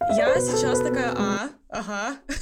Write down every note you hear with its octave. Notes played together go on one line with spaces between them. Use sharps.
F5
E5
D5
C5
B2 B4
A4
B2
B4
C4
G#3